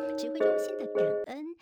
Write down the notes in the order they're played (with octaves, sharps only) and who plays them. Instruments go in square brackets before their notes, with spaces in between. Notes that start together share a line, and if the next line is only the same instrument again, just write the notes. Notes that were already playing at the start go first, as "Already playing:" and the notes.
Already playing: [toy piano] D#4 A#4 C#5
G#4 C5 D#5
G#4 C5 D#5